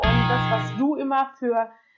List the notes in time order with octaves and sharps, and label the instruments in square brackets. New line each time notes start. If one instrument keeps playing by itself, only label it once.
[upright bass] B2 [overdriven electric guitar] D#3 [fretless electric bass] F3 [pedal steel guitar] G#4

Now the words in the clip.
Und das, was du immer für